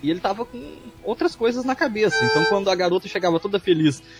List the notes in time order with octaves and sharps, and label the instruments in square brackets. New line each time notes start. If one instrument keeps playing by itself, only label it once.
[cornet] A4 [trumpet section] G5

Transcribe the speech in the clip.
E, e ele tava com outras coisas na cabeça. Então, quando a garota chegava toda feliz